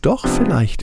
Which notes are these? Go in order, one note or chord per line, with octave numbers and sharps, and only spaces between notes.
C3 F3 B3 D4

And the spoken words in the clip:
doch vielleicht